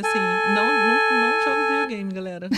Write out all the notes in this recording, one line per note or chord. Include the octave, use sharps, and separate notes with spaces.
A4 G#5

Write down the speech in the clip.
Assim, não, não, não jogo videogame, galera.